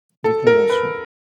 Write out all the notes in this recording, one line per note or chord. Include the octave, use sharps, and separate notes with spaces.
A4
A#4
B4